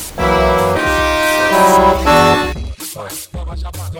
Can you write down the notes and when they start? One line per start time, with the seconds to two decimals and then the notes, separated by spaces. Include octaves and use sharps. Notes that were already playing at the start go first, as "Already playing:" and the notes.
0.19 E3 F#3 A#3 E4
0.76 D#4 F4 G4
1.51 F#3 G3 E4
2.06 E2 D4 F#4 G#4 A5 E6